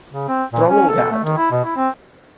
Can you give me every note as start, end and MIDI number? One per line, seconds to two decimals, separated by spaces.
0.13 0.28 49
0.28 0.43 60
0.53 0.63 46
0.69 0.87 61
0.89 1.09 69
1.11 1.23 57
1.24 1.36 51
1.37 1.49 64
1.51 1.60 47
1.65 1.74 64
1.77 1.88 60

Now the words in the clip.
prolongado.